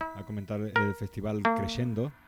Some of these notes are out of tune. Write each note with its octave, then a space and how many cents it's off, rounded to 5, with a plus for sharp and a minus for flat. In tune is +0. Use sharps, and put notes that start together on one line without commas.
E4 -40
A#4 +10
A#3 -40